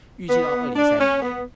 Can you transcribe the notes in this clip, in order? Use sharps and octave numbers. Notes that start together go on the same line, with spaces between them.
B3
D4
C#4
B3